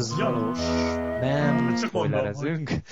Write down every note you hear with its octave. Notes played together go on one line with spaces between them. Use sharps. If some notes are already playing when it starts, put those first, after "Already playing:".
E3 B3 C6
E2 D#5
F3 A#3